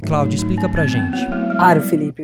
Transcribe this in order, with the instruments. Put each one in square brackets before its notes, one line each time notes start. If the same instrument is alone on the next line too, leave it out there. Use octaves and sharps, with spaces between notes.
[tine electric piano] G#2 D#3 F#3 A3
[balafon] D#4
D#4
C#4
C4
C4
B3
[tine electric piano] F#3 B3 E4 [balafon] A#3
[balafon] A3
G#3
G3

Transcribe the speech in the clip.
Cláudia, explica pra gente. Claro, Felipe.